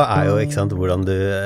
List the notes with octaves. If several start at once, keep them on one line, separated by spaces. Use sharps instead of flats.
D3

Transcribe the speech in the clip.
er jo sant, hvordan, du,